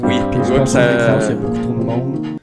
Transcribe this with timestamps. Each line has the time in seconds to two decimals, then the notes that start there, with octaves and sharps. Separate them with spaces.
0.03 G2 G3 C4 G4
0.38 A#2 G#3 C4 F4 G#4
0.73 C3 G3 C#4 G4
1.08 G#2 F3 G#3 C#4
1.42 A#2 F3 A#3 F4 G#4
1.77 C3 F3 C4
2.12 D#3 A#3